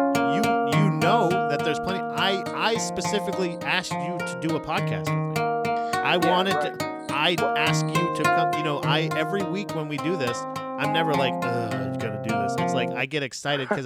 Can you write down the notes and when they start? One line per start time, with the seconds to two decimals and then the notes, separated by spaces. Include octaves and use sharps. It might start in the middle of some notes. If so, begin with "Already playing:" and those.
Already playing: C#4 F4
0.15 A#3
0.43 A#3
0.72 D#3
1.01 A#3
1.31 A#3
1.59 A#3
1.88 A#3
2.18 A#3
2.46 D#4
2.75 F3
3.04 F3
3.33 D#4
3.61 D#4
3.91 F3
4.19 A#4
4.49 D#4
4.77 D#3
5.07 D#3
5.36 A#3
5.65 A#3
5.93 F#4
6.22 F#4
6.51 F#4
6.80 D#4
7.09 D#4
7.38 A#3
7.67 D#3
7.95 C5
8.24 F4
8.53 C5
8.83 D#3
9.11 F4
9.40 D#4
9.69 D#4
9.98 C4
10.27 C4
10.56 C4
10.84 G#3
11.14 F3
11.42 F4
11.71 C3
12.00 C3
12.29 A#3
12.58 F3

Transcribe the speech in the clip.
you you know that there's plenty I I specifically asked you to do a podcast with me. I Yeah, wanted right. to I Well- ask you to come, you know, I every week when we do this, I'm never like, "Ugh, you got to do this." It's like I get excited cuz